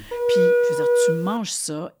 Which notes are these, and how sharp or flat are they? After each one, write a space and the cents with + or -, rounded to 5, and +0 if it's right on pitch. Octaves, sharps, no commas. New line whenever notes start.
B4 -35